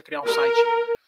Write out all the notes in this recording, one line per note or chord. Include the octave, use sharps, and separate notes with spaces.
A#4